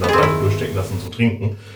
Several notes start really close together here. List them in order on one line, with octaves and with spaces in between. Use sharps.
B3 G#4 C4 D#3 E4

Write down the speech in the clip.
der Seite durchstecken lassen zum Trinken,